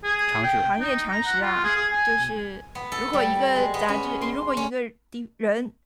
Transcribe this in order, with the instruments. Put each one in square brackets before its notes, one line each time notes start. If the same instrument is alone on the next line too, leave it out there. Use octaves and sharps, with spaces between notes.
[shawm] G#4
G5
D#4
A#5
F#5
F4
G#4
G#4
G#5
[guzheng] B3
A4
G3
G#3
B3
C#4
C6
C#4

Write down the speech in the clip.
常识行业常识啊，就是如果一个杂志，如果一个地人。